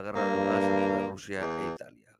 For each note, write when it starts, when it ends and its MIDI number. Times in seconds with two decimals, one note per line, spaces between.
0.16 1.15 43
0.16 1.07 58
1.39 1.73 40